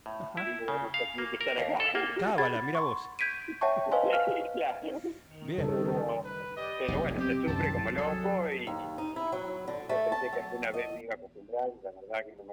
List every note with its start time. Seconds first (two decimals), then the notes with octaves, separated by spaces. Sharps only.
0.06 A2
0.37 E4
0.68 C#3
0.94 F5
1.18 A#3
1.41 A#4
1.58 D#2
1.80 A4
1.95 A#3
2.38 F#5 B5 G#6 A6
2.75 C6 C#6
3.19 G6 G#6 B6 D7 D#7
3.61 C#5 E5 F#5 G5 A5 C#6
3.91 B4 C5 D#5 F5 G#5 C6
4.13 F5 F6
5.26 D#3
5.58 C#3 G3 A4
6.25 B4
6.56 G4 D5 D#5
6.88 F1 B1
7.18 C4 G4
7.47 C2 F#2 D#3 C4 A5
7.98 F#3 F#4 G#4 A4
8.67 D#2
8.98 D#4
9.16 E4
9.32 F#3
9.68 D3
9.89 A3
10.12 A5
10.32 F#3
10.74 D#5